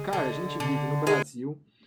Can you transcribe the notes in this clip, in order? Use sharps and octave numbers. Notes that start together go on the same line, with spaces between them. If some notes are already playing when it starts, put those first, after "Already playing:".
Already playing: G#3
D3
D3
G#3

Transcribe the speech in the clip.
cara, a gente vive no Brasil,